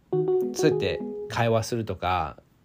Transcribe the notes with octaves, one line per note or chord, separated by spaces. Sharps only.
D#3 F#4
F#4
G#3 B3
F#4
D#3 G#4
G#3 B3
A2